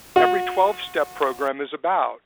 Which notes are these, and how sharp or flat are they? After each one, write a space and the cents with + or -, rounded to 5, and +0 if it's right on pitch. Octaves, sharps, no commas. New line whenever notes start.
F#4 -35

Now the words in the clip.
every 12 step program is about.